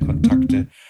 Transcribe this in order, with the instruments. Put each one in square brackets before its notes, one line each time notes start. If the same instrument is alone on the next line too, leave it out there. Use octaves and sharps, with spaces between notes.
[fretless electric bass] F1 D#2 C#3
A#3
C4
C4